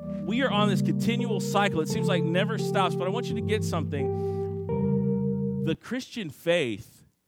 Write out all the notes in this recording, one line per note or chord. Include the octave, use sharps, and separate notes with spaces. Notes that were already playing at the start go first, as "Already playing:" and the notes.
Already playing: E2 E3 G3 A#3 D5
C#3 G3 A#3
A#4
C#3 F3 A3 A4
G4
G2 E3 A3
G4
F2 C#3 G3 A#4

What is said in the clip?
we are on this continual cycle. It seems like never stops, but I want you to get something. The Christian faith